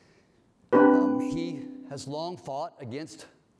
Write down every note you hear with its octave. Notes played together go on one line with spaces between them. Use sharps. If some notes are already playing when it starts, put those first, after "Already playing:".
C4 D4 G4 B4